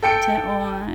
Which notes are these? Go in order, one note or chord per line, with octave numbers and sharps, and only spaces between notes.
A4 G5 C#7 D7